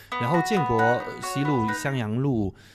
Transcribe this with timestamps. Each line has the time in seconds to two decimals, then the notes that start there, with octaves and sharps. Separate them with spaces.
0.12 B3
0.34 F#4
0.56 B3
0.78 D#4 F#5
1.00 B3
1.22 F#4 C#5
1.45 B3
1.68 D#4 B4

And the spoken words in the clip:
然后建国西路、襄阳路，